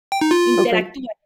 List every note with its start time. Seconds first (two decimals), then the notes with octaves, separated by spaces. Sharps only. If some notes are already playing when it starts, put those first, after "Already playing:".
0.12 G5
0.21 D#4
0.31 F4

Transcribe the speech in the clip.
interactúan.